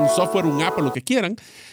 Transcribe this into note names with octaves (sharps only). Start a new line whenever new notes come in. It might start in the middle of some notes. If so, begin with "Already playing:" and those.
Already playing: A3 B3 C#4 E4
F#4
A4
B4
B4
F#4
G#4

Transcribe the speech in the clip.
un software, un app o lo que quieran,